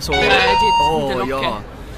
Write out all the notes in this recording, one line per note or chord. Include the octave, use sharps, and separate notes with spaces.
F#5
B4
C5
B4
A#5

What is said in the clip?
So. Ja, ja, die oh, ja.